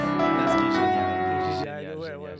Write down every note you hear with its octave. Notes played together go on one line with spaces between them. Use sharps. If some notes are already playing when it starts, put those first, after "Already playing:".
Already playing: C2 E3 D4
F#3
E4
C3
E4
C2
F#2 F#4
F#2
F#3
F#3